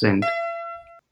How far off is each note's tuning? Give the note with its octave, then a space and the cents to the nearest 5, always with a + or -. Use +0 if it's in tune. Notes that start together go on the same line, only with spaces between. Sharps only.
E5 +45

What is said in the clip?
sind.